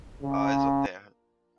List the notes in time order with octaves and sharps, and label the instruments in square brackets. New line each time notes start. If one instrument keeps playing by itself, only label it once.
[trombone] C#3